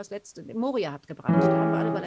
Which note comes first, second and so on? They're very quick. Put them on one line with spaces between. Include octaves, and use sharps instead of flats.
E3 C#4 G#4 G4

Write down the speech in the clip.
das letzte? Moria hat gebrannt. Da haben wir alle über ja.